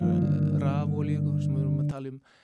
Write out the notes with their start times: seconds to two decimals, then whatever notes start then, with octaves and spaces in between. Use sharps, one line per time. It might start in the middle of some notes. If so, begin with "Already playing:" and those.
Already playing: G2 D#3 F3 A#3
0.23 D3